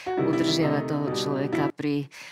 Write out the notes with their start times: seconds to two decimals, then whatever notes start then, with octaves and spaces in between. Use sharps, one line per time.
0.06 F#4
0.17 C3 D#3 G3 E4
0.33 E4
0.48 E4
0.62 C3 D#3 A3 D#4
1.07 B2 G3
1.52 B2 F#3 E4